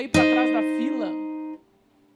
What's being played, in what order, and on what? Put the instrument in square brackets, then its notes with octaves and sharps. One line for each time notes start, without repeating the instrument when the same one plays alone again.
[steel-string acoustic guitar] D#4 C5